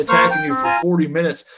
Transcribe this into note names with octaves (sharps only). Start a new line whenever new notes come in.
A#3 C5 C#6 F6
G5
C4
F4 G#5 A#5